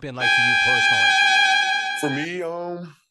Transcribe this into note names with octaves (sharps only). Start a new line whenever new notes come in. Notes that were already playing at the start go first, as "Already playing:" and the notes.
G5 G#5